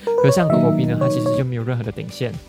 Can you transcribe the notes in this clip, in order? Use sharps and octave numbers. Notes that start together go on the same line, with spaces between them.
A#4
B4
C#5
D#5
D#3 F#3 A#3 D#4 E5
C#5
C#5